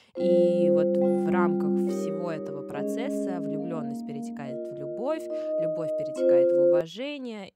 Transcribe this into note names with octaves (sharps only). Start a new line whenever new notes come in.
G3 C4 F4 C5
G3 C4 F4
D#4 G4 A#4 C#5
G#3 C#4 G#4 D#5
A#3 D#4 A#4 F5
F4 A#4 D#5
D#4 A#4 D#5
C4 F4 C5